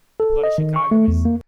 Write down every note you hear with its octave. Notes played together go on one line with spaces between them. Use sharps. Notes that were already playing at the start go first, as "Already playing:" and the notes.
A4
D#5
D#3
C#6
A3
E2
A#3